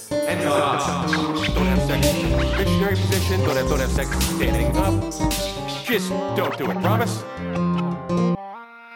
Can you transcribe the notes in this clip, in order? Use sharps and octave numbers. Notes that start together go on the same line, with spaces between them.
D#3 D4
G2
G3
C3
F2
D#3
D3
G2
F#3
C#3 D4
D#4
F#2
D4
E3 C4
C3 D4
E2
F3
F#3
A#2
A#2
C3 C4
F2
E3
C#3
F#2
E3
C#3 C#4
D4
F#2
D#4
E3 E4
D#3 E4
G2 D#4
G3 D4
C#3 C#4
D#2
F#3
G3 C#4
A#2
A#2
F#3
A2
A2
C3 C4
F2
F3
C#3
F2
F3
A#3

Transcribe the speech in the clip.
and die. Don't have sex in the missionary position. Don't have, don't have sex standing up. Just don't do it. Promise?